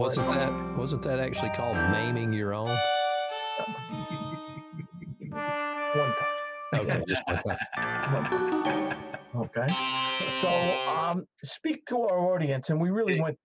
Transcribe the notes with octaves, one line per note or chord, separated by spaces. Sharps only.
C2 F3 G3 C4 D6
F#2 D#5 G5 A#5
D3 E3 D5 E5 A5 C6 G6
D5 F#5
A4
D#4
D4
D5
A#1 D6 A6
B1
F#4 A5
D#4 F#5
D2 G3 C#5 G5
G4 C5